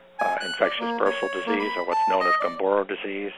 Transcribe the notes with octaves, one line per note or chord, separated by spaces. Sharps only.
G#5
F#6
D5
A#3
C#5
A#3
B5
A5
D#5
D5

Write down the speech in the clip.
uh, infectious bursal disease or what's known as Gumboro disease.